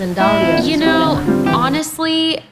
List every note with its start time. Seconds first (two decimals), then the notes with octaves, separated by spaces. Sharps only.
0.20 A2 E4
0.42 F3 C4 F4
0.63 F3
0.83 C4 E4 G4
1.05 D3
1.25 G3 C4 F4
1.46 E3 G4